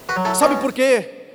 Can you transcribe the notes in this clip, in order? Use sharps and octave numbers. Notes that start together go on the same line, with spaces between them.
F#4 B4
F#3
E4 A4
B2 C#4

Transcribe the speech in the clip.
Sabe por quê?